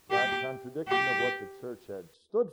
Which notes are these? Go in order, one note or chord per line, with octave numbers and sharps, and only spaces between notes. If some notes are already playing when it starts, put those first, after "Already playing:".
G4
G4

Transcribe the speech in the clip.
flat contradiction of what the church had stood